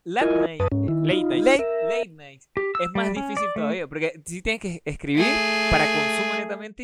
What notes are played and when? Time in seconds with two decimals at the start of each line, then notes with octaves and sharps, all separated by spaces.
0.21 E4 F4 A#4 D#5 G#5
0.60 F#2 B4 A5 D#6
0.72 G#2 C#4
0.88 D#3 E4
1.12 D#4 F4
1.59 A#4 E5
2.57 G4
2.75 E6
2.95 G3
3.17 C#4
3.37 D5
3.56 A3
5.16 A3 G#4